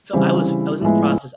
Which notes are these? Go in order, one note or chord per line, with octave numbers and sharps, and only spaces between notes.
C#3 E3 G3 C4 E4
A2 F3 G#3 B3 E4